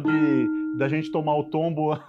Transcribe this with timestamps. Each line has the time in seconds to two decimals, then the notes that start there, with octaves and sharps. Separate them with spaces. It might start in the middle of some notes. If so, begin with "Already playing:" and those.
0.05 D#4 F6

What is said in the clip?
de da gente tomar o tombo